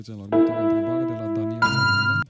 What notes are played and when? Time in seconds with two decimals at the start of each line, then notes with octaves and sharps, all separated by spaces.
0.32 E4
1.62 G#2 C3 B5 F6